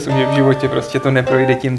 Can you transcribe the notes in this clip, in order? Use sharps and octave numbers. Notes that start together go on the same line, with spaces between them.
D4 D#4
D4
C4 A#5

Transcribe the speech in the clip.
jsem, že v životě prostě to neprojde tím